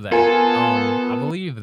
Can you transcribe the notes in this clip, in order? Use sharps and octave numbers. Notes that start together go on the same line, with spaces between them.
B3 F4 A4 A#4 G#5